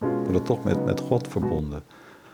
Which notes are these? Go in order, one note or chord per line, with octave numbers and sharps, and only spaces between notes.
B2 G#3 C#4 F4
C#3 F#3 B3 D#4
B2 F#3 B3 F#4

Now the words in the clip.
wordt het toch met, met God verbonden.